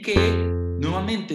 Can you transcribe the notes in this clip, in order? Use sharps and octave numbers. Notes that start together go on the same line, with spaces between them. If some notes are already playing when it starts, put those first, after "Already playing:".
F2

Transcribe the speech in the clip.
que, nuevamente,